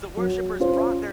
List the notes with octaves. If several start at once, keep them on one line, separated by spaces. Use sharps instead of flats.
F#3
C#4 F4 C5